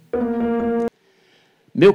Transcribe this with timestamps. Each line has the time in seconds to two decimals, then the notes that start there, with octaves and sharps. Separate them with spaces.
0.13 B3
0.20 A#3
0.40 A#3
0.60 A#3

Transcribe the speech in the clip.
Meu